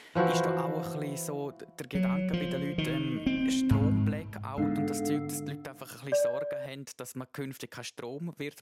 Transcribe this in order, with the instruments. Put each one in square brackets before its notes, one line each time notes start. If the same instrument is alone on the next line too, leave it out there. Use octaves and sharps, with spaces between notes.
[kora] E3 F3 E4 F#4
[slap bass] F#3
F3
D#3
C4
G#2
[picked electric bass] G#2 D3 [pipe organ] B3 A4 F5 [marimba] D4
[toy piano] D5